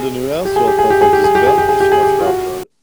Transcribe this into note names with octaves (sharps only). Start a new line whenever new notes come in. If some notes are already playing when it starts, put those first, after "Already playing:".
Already playing: G#4
G4
G#4
G4
G#4
G4
G#4
G4
G#4
G4
G#4
G4
G#4
G4
G#4
G4
F4
F#4